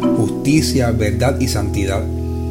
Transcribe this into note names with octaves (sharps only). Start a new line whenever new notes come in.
B3 C4 E4 D5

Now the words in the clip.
justicia, verdad y santidad.